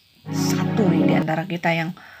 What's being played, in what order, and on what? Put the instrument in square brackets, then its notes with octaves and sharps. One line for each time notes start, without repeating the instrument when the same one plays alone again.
[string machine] G#2 D#3 F#3 C#4